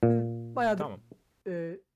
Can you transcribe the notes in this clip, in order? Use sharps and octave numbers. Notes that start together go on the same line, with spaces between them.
A#2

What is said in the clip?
Siz bayağıdır Tamam. e,